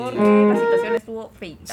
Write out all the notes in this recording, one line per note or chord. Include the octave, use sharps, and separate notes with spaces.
G#3
A#4